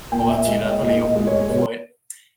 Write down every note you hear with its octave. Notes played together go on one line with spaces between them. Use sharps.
A#2 G5
E5
G#3 D#5
D#5
A#2 D#5
D#5
G#3
C#5
B2 C#5